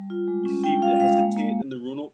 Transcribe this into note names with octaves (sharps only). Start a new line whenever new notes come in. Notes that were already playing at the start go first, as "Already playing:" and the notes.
Already playing: G3
F4
G#3
C#4
G#3 G5
F4 F5
G#3 F5
A#3
A#3